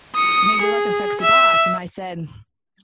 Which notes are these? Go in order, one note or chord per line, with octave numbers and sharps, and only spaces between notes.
D#6 C#7
G#4
E5